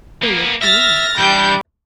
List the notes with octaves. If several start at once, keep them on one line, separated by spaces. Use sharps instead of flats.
A#3 B3
E5 F6 A6 A#6
E3 G3 D4 G6